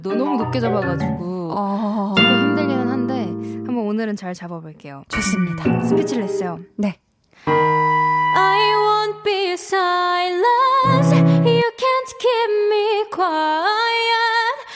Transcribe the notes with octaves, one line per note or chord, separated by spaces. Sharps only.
G3 D4 G4 D#5
F#5 G#5 B5
F#2 B2 D#4 D#5 A#5
F#4 G4 B4 C#5 D5 F#5
F2 D3 C#4 F6 A6
F#3 G#3 A3 C#5
A2 G3 A#3 F5
D6 F#6 A#6 C#7 D7
A#1 B2 B3 F#4 E7
G3 D#4 G#4
D#3 B5
C3 E3 C#4